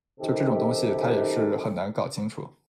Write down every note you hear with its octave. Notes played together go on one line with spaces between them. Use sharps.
F#2 C3 D#3 D#4 G4 A4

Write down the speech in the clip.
就这种东西它也是很难搞清楚。